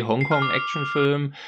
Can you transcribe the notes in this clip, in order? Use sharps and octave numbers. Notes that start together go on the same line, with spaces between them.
C7
F6
D6